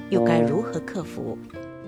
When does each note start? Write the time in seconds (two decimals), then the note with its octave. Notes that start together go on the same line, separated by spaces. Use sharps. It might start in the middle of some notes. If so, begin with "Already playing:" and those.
0.13 A#2